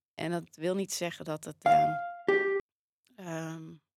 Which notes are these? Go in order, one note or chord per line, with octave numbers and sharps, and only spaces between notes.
F5
G4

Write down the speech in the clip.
En dat wil niet zeggen dat het, ehm,